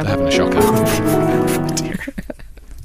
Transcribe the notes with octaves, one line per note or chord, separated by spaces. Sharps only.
C#3 C#5
F#3 B3
A2 A4
E4
E3 A3
D#4
D#3 E4
F#4
E4
F#3 B3
D#3